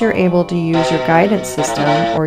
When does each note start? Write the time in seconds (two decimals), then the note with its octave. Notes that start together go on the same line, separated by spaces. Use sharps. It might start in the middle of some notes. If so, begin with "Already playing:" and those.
Already playing: G2
0.73 B2
1.58 B2
1.67 A2
1.76 G2
1.85 A2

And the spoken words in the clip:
you're able to use your guidance system or